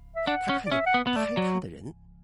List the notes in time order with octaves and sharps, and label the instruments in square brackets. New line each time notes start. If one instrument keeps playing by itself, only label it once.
[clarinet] E5
[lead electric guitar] D4 [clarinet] F#5
[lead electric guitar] C#4
[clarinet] D5
[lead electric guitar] C#4 [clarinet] E5
[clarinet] F#5
[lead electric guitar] B3
B3
[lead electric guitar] A3 [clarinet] D5
[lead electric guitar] F#3